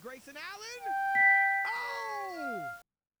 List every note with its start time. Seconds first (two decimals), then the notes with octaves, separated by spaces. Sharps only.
0.78 G5
1.15 B6
1.83 C#5
2.35 F5